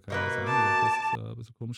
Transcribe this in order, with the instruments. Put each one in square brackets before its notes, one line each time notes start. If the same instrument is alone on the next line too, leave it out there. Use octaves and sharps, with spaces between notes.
[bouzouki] B2 A#3 B4
[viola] A5 D6